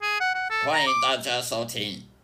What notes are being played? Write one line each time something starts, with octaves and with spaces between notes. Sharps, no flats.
G#4
F#5
F#5
A4
A#5
D6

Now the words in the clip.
欢迎大家收听。